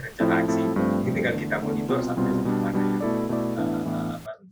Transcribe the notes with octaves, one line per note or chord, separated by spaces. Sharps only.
A2 F3 C4 E4 A4
A2 F3 C4 E4 A4
G2 F3 A3 C4
G2 F3 A3 C4
E2 D3 A3
E2 D3 A3
C2 B2 G3 C4 F4
C2 B2 G3 C4 F4
B2 G3 D4
B2 G3 D4
B2 A3 E4 A4 D5
B2 A3 E4 A4 D5
A2 E3 B3 D4
A2 E3 B3 D4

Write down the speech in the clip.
rencana aksi. Mungkin tinggal kita monitor sampai sejauh mana yang uh, apa,